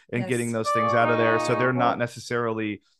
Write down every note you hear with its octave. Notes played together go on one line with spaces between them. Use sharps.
D5
A#2 G#4 C#6
D#4
E3 F#3 C#4